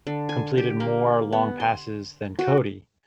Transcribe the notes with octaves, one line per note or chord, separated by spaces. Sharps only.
D3
G#5
G4
A#3
B3
C6
F#4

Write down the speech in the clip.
completed more long passes than Coady